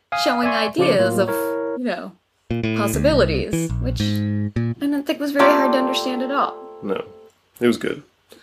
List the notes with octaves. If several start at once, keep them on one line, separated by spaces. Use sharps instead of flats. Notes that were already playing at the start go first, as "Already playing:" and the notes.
F5 G#5 D#6
D5 E5 G#5 C6 C#6
C#3 F3 F4 D5 D6 C#7
A2 F#3 A#3 F4
E4 A#4 C#5
A#2
A2
D2
C2
E3
A#1
G#2
A#2
A3 A#3 C4 F4 G4 D5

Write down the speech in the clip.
showing ideas of, you know, possibilities, which I don't think was very hard to understand at all. No. It was good.